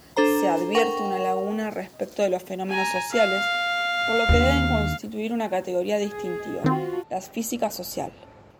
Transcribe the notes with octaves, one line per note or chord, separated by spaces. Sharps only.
D4 A4 C5 A#5
A#4 F#5 G5 C#6
G#5 A#5
F5
D#2 D3
G#4
D#3 C4 F4 F#4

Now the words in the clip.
se advierte una laguna respecto de los fenómenos sociales, por lo que deben constituir una categoría distintiva, la física social.